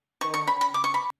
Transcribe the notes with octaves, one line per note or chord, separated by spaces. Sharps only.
C#6
C#6
B5
B5
D6
C#6
B5